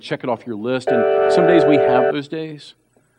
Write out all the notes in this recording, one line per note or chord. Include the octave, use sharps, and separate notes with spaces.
G4 A4 D5 E5 F#5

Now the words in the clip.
check it off your list. And some days we have those days,